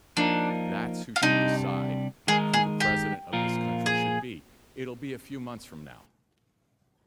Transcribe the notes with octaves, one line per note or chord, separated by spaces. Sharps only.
F3 A#3 D4 D#4 A#4
F4
C3 G3 D4 D#4
D#3 G#3 D#4 G#4 A#4
G#4
G4
A#2 F3 A#3 F4 A#4
G#4